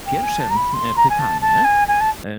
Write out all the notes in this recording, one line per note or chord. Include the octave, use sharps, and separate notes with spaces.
G5
G#5
A5
A#5
B5
C6
A#5
G#5
A5
A5
G#5
G#5
A5